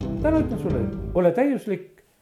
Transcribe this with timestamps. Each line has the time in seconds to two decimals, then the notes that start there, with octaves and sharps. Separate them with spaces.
0.01 G2 C3 E3
0.17 G#1 F2 D3
0.34 D2 B2 G3 G#3
0.51 D3
0.70 F2 A2 F#3 G3
0.93 G#1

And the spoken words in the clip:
täna ütlen sulle, ole täiuslik